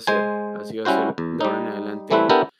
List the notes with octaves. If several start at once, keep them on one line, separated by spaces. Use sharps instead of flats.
G#3 C5 G#5
G3 C#4 E4 F#4 C5
E2
G3 D#4
E3 G3 A3 C4 E4 B4
B3 D4 E4 G4 A4 A#4